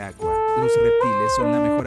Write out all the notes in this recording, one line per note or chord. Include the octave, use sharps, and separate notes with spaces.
A4
A#4
C5
D4